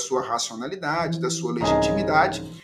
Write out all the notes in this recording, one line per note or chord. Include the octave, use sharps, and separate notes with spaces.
E3 F3
C2 G#2 C#3 G#4 C#5 D#5 A#5